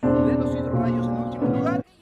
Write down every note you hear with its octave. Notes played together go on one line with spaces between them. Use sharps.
F#1 E2 B2 C4 D4
B1 A#2
B1 A2 E3 B3 C#4